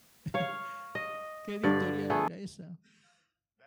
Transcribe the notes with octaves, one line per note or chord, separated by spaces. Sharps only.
C#5 F5
D#5
G2 D3 D5
A3 B3 G#4